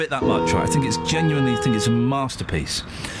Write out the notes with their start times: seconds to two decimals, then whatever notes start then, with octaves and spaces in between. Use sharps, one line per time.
0.21 E2 A#4
1.12 G#4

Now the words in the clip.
it that much. Right? I think it's genuinely think it's a masterpiece.